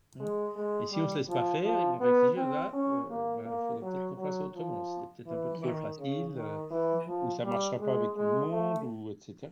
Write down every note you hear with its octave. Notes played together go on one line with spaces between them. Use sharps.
G#3
G#3
G3
F3
F3
B3
C4
C#4
A#3
A#3
F#3
F#3
F3
E3
D#3
C#3
D#3
E3
F3
G3
G#3
G#3
A3